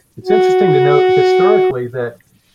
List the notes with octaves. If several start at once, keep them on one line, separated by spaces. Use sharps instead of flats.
F#4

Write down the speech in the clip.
it's interesting to note historically that